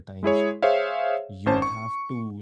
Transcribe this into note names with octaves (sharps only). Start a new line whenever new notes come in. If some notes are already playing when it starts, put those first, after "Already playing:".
G#3 E4 G#4 C#5
G#4 C5 C#5 E5 F5
G#1 C#4 C5 A5
C#6